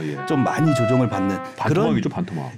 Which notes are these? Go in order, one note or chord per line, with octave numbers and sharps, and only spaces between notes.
F#4
E5
C4